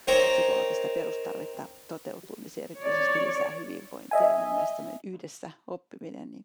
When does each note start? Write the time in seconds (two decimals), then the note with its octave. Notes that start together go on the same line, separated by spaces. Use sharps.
0.07 A#3 C4 D#4 A#4 C5 C#5
2.79 C#5 D5
4.11 D#5 E5 G#5